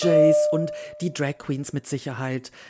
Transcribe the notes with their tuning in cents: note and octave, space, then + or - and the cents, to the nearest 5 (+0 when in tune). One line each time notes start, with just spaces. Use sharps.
D5 +40